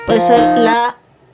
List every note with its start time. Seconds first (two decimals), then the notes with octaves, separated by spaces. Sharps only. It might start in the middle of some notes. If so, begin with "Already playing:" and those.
Already playing: A#4
0.10 F3
0.37 D#4